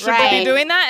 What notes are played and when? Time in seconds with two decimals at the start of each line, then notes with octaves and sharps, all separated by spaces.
0.19 C5
0.25 G5
0.32 F#4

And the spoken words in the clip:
Should you be doing that?